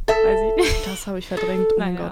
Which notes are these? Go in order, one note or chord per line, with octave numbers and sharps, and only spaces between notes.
A4 E5
A4